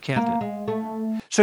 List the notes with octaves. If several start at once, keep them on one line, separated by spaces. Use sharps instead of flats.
A#3
G#3
A3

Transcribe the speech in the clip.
can't it? So